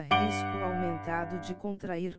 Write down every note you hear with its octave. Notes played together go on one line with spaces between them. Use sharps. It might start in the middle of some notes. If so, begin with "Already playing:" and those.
G2 F#5 D6 D7 G7